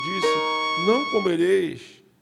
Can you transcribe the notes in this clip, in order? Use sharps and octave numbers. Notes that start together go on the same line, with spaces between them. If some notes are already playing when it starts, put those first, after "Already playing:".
Already playing: C#6
D#4 A#4 C#5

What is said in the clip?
disse: Não comereis